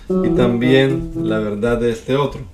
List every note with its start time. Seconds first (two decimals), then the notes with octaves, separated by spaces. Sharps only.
0.10 F#3
0.23 E3
0.36 F#3
0.63 D#3
0.89 E3
1.15 E3